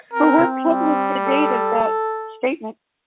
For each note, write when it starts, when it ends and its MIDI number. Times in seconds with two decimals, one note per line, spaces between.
0.13 1.15 60
0.13 0.47 70
0.66 1.95 55
1.25 2.42 69